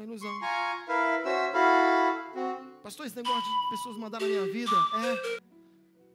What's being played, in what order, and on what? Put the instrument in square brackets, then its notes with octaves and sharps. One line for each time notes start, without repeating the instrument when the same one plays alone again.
[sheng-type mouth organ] C6 C#6
F4 G#5 A#5 C#6
E4 A#4 B4 E5 F5
C#4 F#4 C5 E5 E6
E4 F#4 A4 F5 B5
C4 F#4
[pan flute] B5
G4
D6
C5
A#4